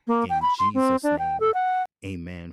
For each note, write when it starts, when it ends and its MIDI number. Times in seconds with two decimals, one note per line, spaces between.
0.07 0.24 58
0.29 0.40 79
0.42 0.54 83
0.59 0.69 84
0.74 0.96 60
1.03 1.18 62
1.19 1.39 79
1.40 1.53 69
1.54 1.83 78